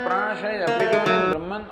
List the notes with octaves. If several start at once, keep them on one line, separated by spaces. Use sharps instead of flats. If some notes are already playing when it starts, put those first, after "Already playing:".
Already playing: B3
A#3
A3
G#3
F#3